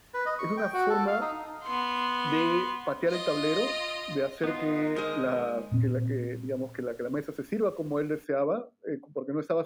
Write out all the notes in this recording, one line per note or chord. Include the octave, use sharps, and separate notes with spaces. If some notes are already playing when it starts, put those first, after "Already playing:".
B4
D#5
C#6
G5
F#4
A4
F5
D#4
B3 C6
F4 D#5
B3 D#4 F4
D#3 G#3 A#4 C5 D#5
A#2 C4